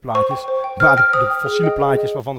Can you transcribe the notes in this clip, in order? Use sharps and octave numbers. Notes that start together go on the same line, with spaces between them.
C5 C#6
G5
C5
G5
C5 F6
G5 F6
C5 D#6
G5
G#4
D#5 G5
G#4
D#5 G5